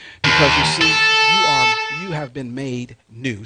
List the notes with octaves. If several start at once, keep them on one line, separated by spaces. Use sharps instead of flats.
D#2
A4